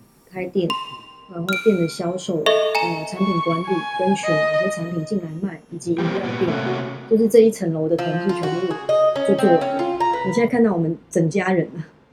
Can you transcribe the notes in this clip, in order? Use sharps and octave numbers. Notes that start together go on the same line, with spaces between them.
C6
F6 D7
A4 D#5 E5 C#6
G#5 A#5 E7
C#6
G#5
D#5
G3 A#3 C4 G4 G5
A#2 B3
C3 A3 A#3 C#4 F#5
F#4
F3
F4
F#4
G#4
D#5
C#4
C4
C#4
F4
A#5
B4